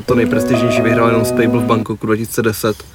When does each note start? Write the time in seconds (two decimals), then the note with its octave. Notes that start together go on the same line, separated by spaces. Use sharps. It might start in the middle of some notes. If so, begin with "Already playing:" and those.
0.08 B3 B4
0.31 B2 C#5
0.54 B2 D#5
0.77 B2 D#5
1.00 B2
1.23 B2
1.46 B3